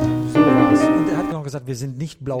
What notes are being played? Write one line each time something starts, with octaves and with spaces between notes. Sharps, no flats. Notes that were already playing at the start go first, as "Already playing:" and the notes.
Already playing: B2 D#4
D4
C4
D4
D4
D#4